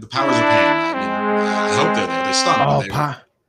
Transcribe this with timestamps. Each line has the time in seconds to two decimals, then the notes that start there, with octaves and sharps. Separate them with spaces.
0.18 D4 E4
0.94 G#3 C4
1.69 C4
2.07 C4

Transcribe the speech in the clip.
The Powers of Pain. I mean, I, I hope they're there. They stunk. Oh, they, pa-